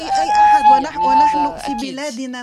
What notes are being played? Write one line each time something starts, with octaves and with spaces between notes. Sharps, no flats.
G5
G#5
A5
G#5